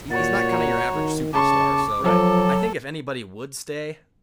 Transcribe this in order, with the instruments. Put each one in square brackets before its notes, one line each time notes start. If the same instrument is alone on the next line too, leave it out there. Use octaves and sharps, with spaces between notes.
[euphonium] A#2 [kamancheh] F#4 C#5 [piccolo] A6
[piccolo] A#5
[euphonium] D#3
[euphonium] C#3 [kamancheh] A5 C#6 [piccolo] D6
[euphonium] F3 [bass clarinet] F#3 [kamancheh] A4